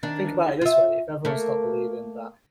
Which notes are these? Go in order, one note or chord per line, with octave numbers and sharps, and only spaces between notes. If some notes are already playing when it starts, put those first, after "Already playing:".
D#3 D4
F4 E5
A3 A#3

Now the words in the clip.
think about it this way: if everyone stopped believing that